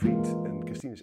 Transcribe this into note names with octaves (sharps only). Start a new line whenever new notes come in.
E3 G#3 A#3 F4